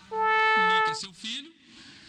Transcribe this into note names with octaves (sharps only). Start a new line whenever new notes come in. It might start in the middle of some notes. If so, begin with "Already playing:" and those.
A4